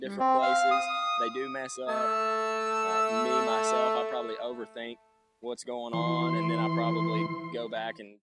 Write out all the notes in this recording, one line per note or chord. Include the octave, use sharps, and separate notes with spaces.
C4
F5
D#6
A3 A5 E6
E3 C6